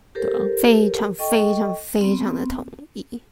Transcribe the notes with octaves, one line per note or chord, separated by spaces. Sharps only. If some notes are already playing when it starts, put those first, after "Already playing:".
G4 A4 A#4 C5
A4 D#5 G5 C#6
B3 C4